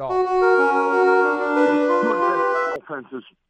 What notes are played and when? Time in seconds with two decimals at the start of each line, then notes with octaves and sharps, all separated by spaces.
0.09 F#4
0.25 F#4
0.42 A#4
0.58 C#4
0.75 A#4
0.92 F#4
1.07 A#4
1.24 D4
1.40 D4
1.56 B4
1.73 B4
1.89 F4
2.05 F4
2.22 G4
2.38 B4
2.55 E5